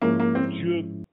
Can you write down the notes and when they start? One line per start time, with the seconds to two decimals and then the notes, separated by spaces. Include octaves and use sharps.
0.02 G#2 F3 G#3 A#3 C#4 E4
0.20 A#3
0.35 C4